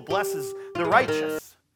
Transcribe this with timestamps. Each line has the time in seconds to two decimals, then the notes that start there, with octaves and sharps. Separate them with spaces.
0.10 G4
0.75 F4
0.85 G#3
0.92 G3
1.01 F3
1.08 D#3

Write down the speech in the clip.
blesses the righteous.